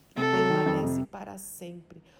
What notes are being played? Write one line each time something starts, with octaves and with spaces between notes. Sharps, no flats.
C3 A4
F#3
D#3
F2
C3